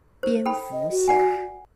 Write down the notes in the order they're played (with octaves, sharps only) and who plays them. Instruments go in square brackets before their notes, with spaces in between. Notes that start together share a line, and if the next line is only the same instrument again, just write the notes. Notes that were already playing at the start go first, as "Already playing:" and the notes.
[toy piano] C5
A4 G5 B5
[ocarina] D#5
F#4
[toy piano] D5 F#5 G#5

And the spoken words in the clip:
蝙蝠侠。